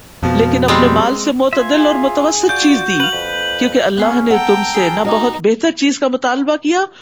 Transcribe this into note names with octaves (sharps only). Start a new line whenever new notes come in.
F2 B2 F3
G3 G#3 C4
F4 E5 G#5
G#4
F4 F#4 D5 G6
B4 F5 F#7
F2 B4
B3 C#4 G#4 F#6
A4 F#5 G5 A#5
F4 G#4 A4
D#4 F#4 A#4 D#5 G#5 D6